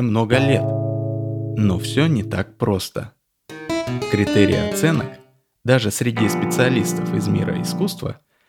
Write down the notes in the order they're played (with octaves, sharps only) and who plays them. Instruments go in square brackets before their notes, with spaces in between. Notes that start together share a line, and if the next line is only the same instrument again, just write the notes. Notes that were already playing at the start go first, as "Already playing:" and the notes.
[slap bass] A2 C#3
[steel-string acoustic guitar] D#3
E4
B2
G#4
D4
G#3
G3
C3
[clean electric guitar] A#2 D3 F3 G3 B3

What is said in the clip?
много лет. Но все не так просто. Критерии оценок, даже среди специалистов из мира искусства,